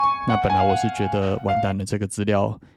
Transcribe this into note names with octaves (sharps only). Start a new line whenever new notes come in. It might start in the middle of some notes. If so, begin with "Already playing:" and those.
Already playing: G#5 C#6
F#5
G#5
F5
F#5
F5